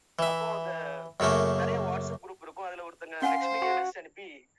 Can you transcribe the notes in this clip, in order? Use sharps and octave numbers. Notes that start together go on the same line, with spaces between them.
E3 E5
F#2 C#3 A3 A#3
C#4 F5 F#5 G#5 C6
C5
F#4